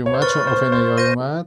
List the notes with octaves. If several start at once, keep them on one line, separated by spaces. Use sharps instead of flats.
C#5
C5
B4 C#6 F6 A6
C5
C5
C5 G6 A#6 D#7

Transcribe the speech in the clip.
اومد چون OpenAI اومد